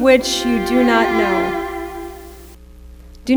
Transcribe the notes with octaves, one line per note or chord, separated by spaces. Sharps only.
F4 G4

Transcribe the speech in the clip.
which you do not know. Do